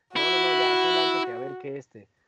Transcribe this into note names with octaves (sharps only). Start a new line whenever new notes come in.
E4 F#4